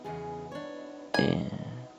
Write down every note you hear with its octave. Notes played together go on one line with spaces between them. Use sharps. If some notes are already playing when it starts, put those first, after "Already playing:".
E2 C#3 G#4
D4 C#5
D#3 D5 G#5